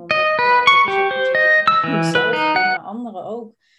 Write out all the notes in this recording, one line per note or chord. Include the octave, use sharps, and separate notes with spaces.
D#5
B4
C#6
G4
C5
D#5
E6
E3
B4
D#4
F#5